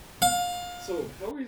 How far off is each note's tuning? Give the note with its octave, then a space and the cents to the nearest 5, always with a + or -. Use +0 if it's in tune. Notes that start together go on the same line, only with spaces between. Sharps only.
F5 +25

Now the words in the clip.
so Hellraiser